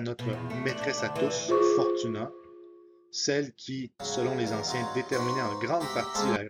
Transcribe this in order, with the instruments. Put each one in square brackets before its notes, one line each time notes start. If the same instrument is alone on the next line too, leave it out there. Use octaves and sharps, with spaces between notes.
[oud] B2
E2
A3
D4
D4
D2
E3
[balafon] F4 G#4 C5 C#6 D6
[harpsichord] C#3 F#3
E2 A#4
F#3 D#4 F4
D#4 F#4 B4 C5 C#6
G4 E5 F#5 G5 A#5 B5
G#3 A#3 C4 A4 E5 F5